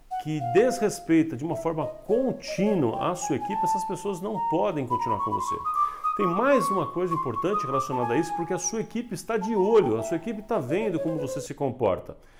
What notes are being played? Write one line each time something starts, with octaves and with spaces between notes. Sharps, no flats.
F#5
F5
E5
D#5
C#5
D#5
D5
C#5
G5
G#5
G#5
A5
A#5
B5
A#5
B5
C#6
B5
C6
C#6
D#6
D6
D#6
C#6
D6
C6
C#6
C#6
C6
C#6
D#6
D6
A5
G#5
A5
A#5
A5
G#5
G5
E5
E5
D5
C#5
C#5
C5
B4
C5